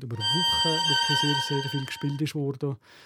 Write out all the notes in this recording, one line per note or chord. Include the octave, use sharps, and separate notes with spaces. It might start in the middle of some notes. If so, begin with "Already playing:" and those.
A#5 G6